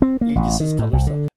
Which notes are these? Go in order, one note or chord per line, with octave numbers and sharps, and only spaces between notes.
C4
A#3
A1
D#3
A2
C2
D3